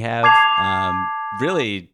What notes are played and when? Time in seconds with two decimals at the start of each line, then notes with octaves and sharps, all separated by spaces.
0.23 A5 D6 G#6 C7 F7